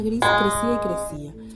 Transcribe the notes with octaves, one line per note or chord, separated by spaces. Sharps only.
G#3